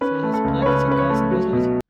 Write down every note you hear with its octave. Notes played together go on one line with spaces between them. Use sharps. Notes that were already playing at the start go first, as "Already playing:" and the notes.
C#4 B4
A3
A4
C#2
C#5
C#3 B4
C#4 B4
C#5
A3
F#3
B2